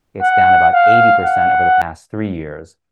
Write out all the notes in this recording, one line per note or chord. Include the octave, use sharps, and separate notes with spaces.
F#5
F5
F#5